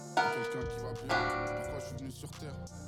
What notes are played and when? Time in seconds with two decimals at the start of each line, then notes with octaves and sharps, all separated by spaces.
0.17 B3 A#4 F#5
1.09 E3 F3 G3 D4 F#4